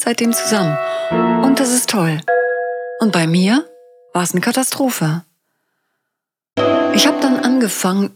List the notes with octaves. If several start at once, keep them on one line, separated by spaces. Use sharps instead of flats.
F#4 E5
F3 A#3 A4
B4 F5 G#6
C4 D4 E4 F#4 B4 C#5 D#5